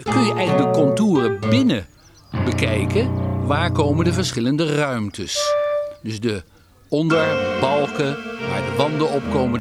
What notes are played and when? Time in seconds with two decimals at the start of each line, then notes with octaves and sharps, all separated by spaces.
0.06 A#2 G#4 A4
0.46 B2 F#3 A3
1.15 G4
1.43 A2
2.34 B1 F#2
5.35 D5
7.10 G2 A3 A#3 F#4 C5 F6 E7
8.38 C3 A#4
9.20 E2 G#3